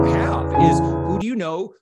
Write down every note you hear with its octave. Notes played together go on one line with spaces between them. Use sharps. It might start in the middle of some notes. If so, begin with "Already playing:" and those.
Already playing: E2 C#3 E3
C#3 E3 G#5